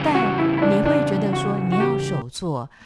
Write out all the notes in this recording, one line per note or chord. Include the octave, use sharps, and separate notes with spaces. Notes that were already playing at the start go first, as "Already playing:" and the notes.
Already playing: C#3 E3 G3
F#4
E4
E4
D4
D4
F#4
F#4
G4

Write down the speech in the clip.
但你会觉得说，你要手做